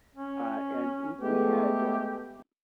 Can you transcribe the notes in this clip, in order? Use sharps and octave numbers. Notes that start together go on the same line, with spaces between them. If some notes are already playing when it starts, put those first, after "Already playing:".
C#4
G#3 A3 B3 G4